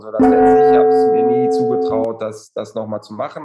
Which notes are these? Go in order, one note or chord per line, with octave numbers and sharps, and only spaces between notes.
C4 A4 F#5